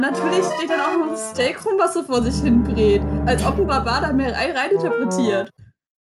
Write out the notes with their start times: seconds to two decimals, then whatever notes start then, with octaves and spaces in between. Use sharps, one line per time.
0.11 D#3 F#3 A#3 F4
0.49 D#5 B5
0.69 F#4 E5 G#5
1.03 A3
1.33 F#2 F3
2.15 D2 A#2 D3 D#3 G3 G#3
4.74 E3
4.89 A#4
5.05 F#3
5.23 A#2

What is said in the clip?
Natürlich steht dann auch noch ein Steak rum, was so vor sich hin brät. Als ob ein Barbar da mehr rein interpretiert.